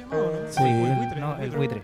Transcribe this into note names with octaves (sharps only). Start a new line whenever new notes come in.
D#3
G5
A#3